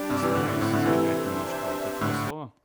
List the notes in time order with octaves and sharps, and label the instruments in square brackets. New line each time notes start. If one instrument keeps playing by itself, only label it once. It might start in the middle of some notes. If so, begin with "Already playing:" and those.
Already playing: [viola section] G3 D4 G4 D5
[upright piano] G2 C3
C3 E3
A2 D3
[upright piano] A2 D3 [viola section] A3 C4 E4
[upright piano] A2 D3
A2 D3
C3 E3
[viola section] D4 C5 E5
[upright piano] A2 D3